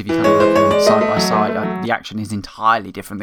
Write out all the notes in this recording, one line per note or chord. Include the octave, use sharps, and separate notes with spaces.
E3
G#3 C#5
E3 C5
G#3 C#5
G#3 D5
A3 D#5
A3
F#3
A3
A3
F#3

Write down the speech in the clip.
if you kind of look them side by side, uh, the action is entirely different,